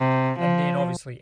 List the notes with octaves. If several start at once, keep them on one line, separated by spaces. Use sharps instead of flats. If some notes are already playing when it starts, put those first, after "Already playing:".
Already playing: C3
F3